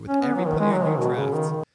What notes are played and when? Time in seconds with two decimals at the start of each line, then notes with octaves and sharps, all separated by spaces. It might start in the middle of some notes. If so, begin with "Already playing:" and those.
0.08 C#4
0.21 B3
0.35 F#3
0.47 D#3
0.59 G#3
0.73 F#3
0.86 D#3
0.99 B2
1.16 C#3
1.33 D#3